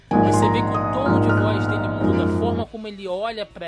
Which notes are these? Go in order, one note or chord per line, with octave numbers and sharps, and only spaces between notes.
A#1 G#2 D#3 G#5
C6
A#5
D#6
A#1 G#2 D#3 F6
F6
F#6
F6
F#2 F3 G#3 D#4